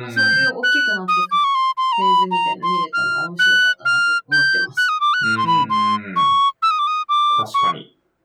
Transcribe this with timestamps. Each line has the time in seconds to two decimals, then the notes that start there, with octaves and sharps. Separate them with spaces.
0.17 G6
0.63 F#6
1.08 D#6
1.31 D6
1.44 C#6
1.55 C6
1.77 C6
1.92 A#5
2.01 B5
2.31 A#5
2.63 C6
2.93 F6
3.39 F#6
3.85 F6
4.32 G6
4.77 F#6
4.89 D#6
5.00 D6
5.14 F#6
5.23 F6
5.37 C6
5.47 B5
5.70 C6
6.16 C#6
6.62 E6
6.71 D#6
6.79 D6
6.87 D#6
7.09 D6
7.54 C#6